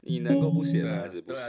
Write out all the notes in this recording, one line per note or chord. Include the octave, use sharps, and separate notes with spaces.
E3
E3 C#4
D3
E3
E3